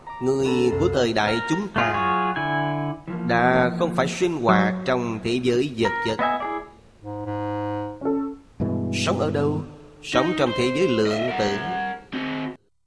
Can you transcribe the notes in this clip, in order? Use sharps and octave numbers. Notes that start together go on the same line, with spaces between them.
A#5 D6
B3 C#4 A4 A5 A#5
C2 F#2 A4 C7 E7
A#4
A3 F4 G#4
F#3 F4 G#4 C#5
D3 E4 G#5
E3 F3 A#3
F#3
A#4
B3 D#5 E5 G#5
E4 G#4 D5
G#2
G#2
C#4 A4
G2 B2 E3 G#3
D#4
C5
D#5 E5
A#4 F#5
C4 F#4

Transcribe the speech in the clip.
Người của thời đại chúng ta Đã không phải sinh hoạt trong thế giới vật chất. Sống ở đâu? Sống trong thế giới lượng tử.